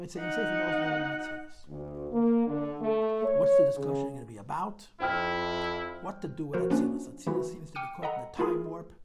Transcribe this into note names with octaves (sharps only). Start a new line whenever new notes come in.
D#4 F#5
D2
A#3
D3
A3
C#5
C#3
F2 E4 C5 G5 F6
F3 F#4 A#4 C5
F3 A#3 C#4 D4 F#4
E3 A3 E4 F#4
G5 D6 F6 C#7 D#7
A4 D#5 F#5 A#5
A3 E4 F4 G#4 A#4